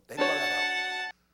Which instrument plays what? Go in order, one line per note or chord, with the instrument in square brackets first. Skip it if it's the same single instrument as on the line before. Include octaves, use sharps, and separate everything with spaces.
[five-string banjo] D4 F#4 C#5 [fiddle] F#5 A5